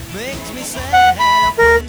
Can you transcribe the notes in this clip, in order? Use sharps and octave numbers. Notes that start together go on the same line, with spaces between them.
F#5
B5
A#4